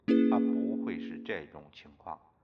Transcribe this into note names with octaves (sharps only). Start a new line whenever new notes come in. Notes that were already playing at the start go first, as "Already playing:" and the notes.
A#3 C#4 E4 G#4 B4